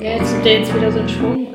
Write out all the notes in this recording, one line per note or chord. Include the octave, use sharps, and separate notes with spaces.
B2 G3 A#3 D4
E2 B2 F#3
C3 E3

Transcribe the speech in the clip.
da jetzt sein. gibt ja jetzt wieder so einen Schwung.